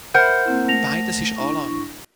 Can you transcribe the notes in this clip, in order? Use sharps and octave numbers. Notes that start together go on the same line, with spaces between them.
A#4 C5 E5 F#5 B5 G6
A#3 C4 E4
A3 A#6 F7
D4 E4 C#6